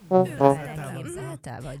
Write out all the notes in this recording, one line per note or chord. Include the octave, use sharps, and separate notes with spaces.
F#3
C#3